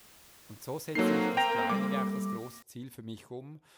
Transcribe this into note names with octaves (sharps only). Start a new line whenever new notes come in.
F#3 A#3 C4 D#4 A4 C7
G5 A#5 A#6
G3 A3 D6